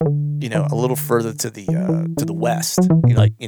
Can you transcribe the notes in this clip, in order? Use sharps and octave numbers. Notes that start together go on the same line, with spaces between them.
E3
D3
E3
D3
E3
F#3
E3
D3
E3
F#3
E3
B2
A2